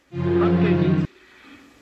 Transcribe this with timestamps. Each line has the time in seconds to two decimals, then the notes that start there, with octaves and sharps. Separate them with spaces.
0.10 F#2 C#3 F3 F4
0.38 F#2 C#3 F3 F4
0.66 F#2 D#3 D#4